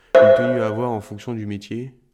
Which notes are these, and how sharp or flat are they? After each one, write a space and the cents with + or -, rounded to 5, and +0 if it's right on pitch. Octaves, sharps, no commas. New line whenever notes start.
C5 +0 E5 +0